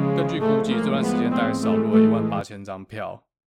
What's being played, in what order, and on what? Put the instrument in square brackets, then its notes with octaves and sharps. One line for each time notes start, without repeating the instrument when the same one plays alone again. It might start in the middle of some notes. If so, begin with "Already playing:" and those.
Already playing: [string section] C#3 F3 G#3
A2 F3 G#3 A3
A#3
B3
C4
A2 E3 G#3 A3
A3